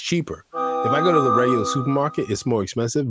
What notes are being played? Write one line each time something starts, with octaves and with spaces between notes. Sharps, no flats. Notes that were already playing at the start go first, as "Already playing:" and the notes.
E3 C4 G5 D6 D#6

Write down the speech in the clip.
cheaper. If I go to the regular supermarket, it's more expensive.